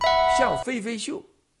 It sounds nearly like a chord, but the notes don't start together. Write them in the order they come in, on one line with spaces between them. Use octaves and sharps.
B5 E5 F#5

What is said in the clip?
像飞飞秀，